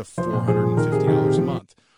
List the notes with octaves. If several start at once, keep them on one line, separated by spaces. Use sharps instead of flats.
F3 C5
A#2
F3 G#4
A#2
D#3 A#4
C3 G#4
D#3 G4
C3
F3